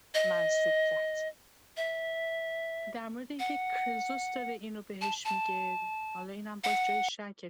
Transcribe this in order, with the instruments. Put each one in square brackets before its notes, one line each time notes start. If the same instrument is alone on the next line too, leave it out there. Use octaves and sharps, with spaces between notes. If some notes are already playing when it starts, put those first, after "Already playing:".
[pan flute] D#5
E5
F#5
A5
A5
F#5